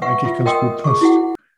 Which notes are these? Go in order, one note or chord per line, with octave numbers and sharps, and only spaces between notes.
B4 E5 F#5 C#6
F4 E5
A#4 D#5 G5 C6 D#6 E6
G#4 C#6
E4 F#4 F#5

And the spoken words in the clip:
eigentlich ganz gut passt.